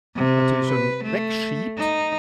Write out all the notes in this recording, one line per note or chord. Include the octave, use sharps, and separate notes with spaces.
C3
B4
A3
D#4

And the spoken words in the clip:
natürlich schon wegschiebt,